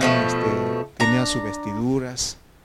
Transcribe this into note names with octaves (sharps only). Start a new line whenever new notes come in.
B2 F3 A3
D4 A#5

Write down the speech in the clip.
este, tenía sus vestiduras,